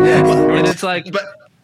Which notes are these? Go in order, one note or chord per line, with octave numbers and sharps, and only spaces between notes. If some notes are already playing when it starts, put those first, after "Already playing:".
Already playing: G#1 F#4
G#1
D#3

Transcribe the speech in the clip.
Yeah, and it's like, but